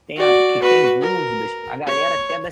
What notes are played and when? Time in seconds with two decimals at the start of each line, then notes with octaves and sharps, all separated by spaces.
0.16 F#4 D5
0.59 F#4 B4
1.01 A#4
1.86 C#5